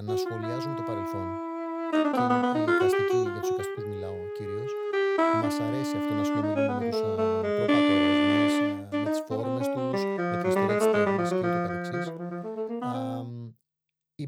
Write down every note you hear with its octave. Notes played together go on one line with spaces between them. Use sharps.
F#4
F4
E4
D#4
D4
C4
B3
B3
B3
D#4
F4
F#4
G4
F#4
F4
F#4
G4
G#4
G4
E4
D4
D#4
C#4
B3
A#3
A3
A3
G#3
D4
D4
D#4
C4
C#4
C4
C#4
C4
G3
F3
F#3
G3
G#3
A3
G#3
G3
F3
F#3
F3
F3
F3
E3
F3
F3
A3
A3
A#3
B3
C4